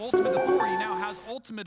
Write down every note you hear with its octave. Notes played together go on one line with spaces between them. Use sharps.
F#4
C5
G5
F#4
A5